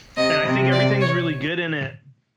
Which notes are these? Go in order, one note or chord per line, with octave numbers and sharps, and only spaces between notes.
C3 D#5
C3
D5
C#5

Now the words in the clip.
and I think everything's really good in it.